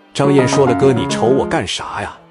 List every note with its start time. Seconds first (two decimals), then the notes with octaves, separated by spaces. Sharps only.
0.24 F#3 C#5
0.38 C#3 D#5
0.53 F#2 D#5
0.67 F#2 F5
0.81 F#3
0.96 C#3
1.09 G#3
1.25 F3